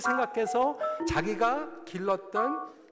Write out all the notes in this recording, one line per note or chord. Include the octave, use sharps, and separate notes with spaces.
F#5 B5 C#6 D6 F6 G6
G#5
F#5
D#5 E6
E4 F4
F#5 C#6 D6 F#6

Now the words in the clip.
생각해서 자기가 길렀던